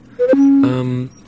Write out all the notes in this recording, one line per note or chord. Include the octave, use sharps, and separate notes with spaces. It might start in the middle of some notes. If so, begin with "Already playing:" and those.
B4
C5
C#4